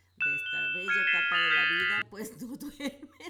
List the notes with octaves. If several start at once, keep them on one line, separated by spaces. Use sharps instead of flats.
F#6 E7
G7
F6 G#6 C#7 D#7
A6 B6 C7 D#7 E7 G7
D#6 A6 F7 F#7
F6 G6 B6 C7 D#7 G7